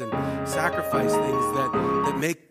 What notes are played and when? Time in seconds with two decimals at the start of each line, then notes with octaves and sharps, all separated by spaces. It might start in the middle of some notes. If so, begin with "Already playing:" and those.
Already playing: C#5
0.12 F2 C#3 G#3
0.53 C#5
0.73 D#5
0.92 D#2 D#3 G#3 D#6
1.13 A#5
1.33 C#6
1.53 C#6
1.73 C#2 C#3 F3 D#6
1.84 C#6
1.94 C#6
2.04 A#5